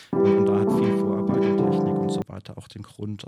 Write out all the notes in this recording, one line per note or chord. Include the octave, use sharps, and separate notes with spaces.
E3 G3
A3
E3 G3
E3 G3
D3 F3